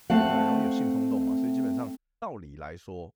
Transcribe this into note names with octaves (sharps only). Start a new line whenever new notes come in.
A3 C4 F5 F#5